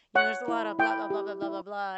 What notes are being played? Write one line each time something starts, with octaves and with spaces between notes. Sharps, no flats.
C#5 F#5
E4
E4 G5
G4
E4